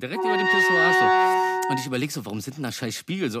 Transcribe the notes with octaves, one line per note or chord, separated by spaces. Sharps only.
F#4 A#5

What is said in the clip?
Direkt über den Pissoirs so. Und ich überlege so, warum sind denn da scheiß Spiegel so?